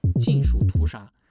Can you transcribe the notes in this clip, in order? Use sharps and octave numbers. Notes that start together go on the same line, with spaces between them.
F2
A#2
C#3
A#1
F#2
D#2